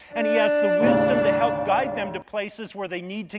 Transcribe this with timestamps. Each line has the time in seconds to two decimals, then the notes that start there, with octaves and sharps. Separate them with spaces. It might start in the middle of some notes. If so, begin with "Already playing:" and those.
0.15 D4
0.80 D#2 A2 C#3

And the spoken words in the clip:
And he has the wisdom to help guide them to places where they need to